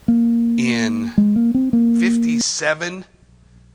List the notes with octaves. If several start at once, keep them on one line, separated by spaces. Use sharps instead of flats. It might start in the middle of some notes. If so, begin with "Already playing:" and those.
A#3
G#3
A#3
C4
A#3